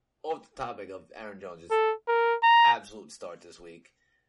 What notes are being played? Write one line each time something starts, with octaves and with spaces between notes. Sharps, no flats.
A4
A#4
A#5